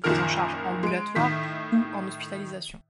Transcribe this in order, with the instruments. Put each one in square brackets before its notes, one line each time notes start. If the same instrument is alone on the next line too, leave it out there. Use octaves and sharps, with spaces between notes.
[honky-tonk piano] F#1 A#2 D#3 F3 A#4 F6
G#3 D7
A2 D#3 B6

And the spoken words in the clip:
prise en charge ambulatoire ou en hospitalisation.